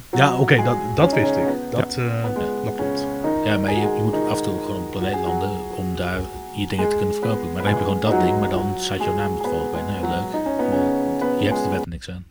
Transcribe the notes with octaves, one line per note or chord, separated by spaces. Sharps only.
F#3 F#4
G#3 G#4
C#4
D#4
C#3 C#4
C#4
B3
B3
G#3
C#3 C#4
D#3 D#4
G#4
F#4
G#3 G#4
D#3 D#4
F#4
G#4
F#3 F#4
G#3 G#4
B3 B4
B4
G#3 G#4
D#4
F#3 F#4
F#3 F#4
G#3 G#4
G#4
B3 B4
G#3 G#4
F#3 F#4
D#4
C#4
B3
C#3 C#4
B3 B4
G#3 G#4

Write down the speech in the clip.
Ja, oké, dat, dat wist ik. Dat, eh, Ja. dat klopt. Ja, maar je, je moet af en toe gewoon op een planeet landen om daar je dingen te kunnen verkopen. Maar dan heb je gewoon dat ding, maar dan staat jouw naam er toevallig bij. Nou ja, leuk. Maar je hebt er verder niks aan.